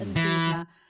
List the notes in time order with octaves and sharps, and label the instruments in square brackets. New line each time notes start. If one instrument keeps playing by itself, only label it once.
[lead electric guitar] E3